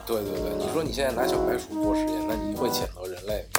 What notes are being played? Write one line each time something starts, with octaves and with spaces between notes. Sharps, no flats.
A2 D3 F#3 G#3 D4 F#4
A#1
C#3 F#3 C4 D#4 E4 F#4
D#4
D#3 E3 F#3 G3 B3 B4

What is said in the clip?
对对对，你说你现在拿小白鼠做实验，那你会谴责人类